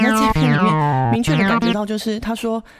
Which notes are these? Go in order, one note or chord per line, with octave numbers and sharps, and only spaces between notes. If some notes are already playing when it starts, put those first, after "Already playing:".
Already playing: A3
D#3
D3
F#3
D#3
D3
C3
A#2
D#3
G3
A#3
A#3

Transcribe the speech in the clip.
在这篇里面，明确的感觉到，就是他说